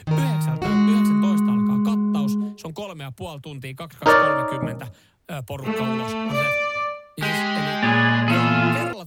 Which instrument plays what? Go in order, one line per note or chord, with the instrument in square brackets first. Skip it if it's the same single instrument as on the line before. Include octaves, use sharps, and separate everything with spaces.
[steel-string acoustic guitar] D#3 A#4
G#3 F#4
[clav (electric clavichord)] D#4 A#4 C#5 D5
[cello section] A3
D5
[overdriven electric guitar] G#3 [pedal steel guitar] G4
[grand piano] A#2 [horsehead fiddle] G#4 [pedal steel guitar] B4 C#5 D5
[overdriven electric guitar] E2 [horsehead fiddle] F4 F5 [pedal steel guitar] G#4 A4 E6